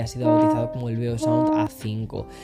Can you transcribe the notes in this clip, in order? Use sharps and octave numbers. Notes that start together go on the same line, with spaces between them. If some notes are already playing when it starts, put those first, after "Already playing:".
D#4
D#4